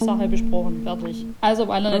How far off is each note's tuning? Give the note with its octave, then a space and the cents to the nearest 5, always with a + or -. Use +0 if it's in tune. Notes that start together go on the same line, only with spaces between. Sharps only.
A#3 -45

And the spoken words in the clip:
Sache besprochen. Fertig. Also, weil er